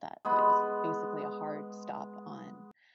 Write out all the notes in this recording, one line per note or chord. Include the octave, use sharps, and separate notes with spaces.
G#3 B3 B5